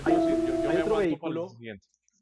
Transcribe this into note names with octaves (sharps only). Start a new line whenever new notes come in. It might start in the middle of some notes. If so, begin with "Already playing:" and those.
E4 F4 E5